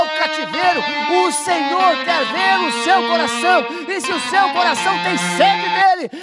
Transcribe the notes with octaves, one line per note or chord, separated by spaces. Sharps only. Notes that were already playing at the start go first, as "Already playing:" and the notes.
Already playing: D#4
D#4
D4
C#4
C4
A3
A#3
C4
B3
C#4
A#3
F3